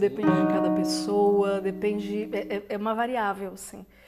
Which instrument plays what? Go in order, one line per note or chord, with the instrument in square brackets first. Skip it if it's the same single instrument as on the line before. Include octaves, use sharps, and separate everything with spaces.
[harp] F#3 D#4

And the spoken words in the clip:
depende de cada pessoa, depende é, é, é uma variável, assim,